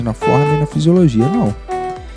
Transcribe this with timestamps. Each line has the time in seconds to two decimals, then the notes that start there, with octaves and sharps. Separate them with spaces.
0.22 A4
1.20 G4
1.69 F#4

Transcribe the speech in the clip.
na forma e na fisiologia. Não.